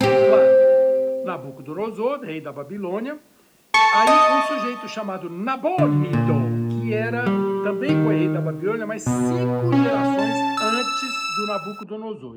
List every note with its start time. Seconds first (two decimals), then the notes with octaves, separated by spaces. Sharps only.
0.01 C4 G4
3.74 A5 C#6
4.07 D#5
5.78 D3
6.13 A#2
7.26 G3
7.89 D#3
9.06 B2
9.72 C#4
10.19 A5
10.57 E6